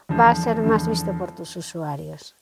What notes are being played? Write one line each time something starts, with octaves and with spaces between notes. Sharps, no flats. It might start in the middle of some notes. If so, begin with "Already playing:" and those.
E2 D3 F3
E2 D3 F3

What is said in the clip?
va a ser más visto por tus usuarios.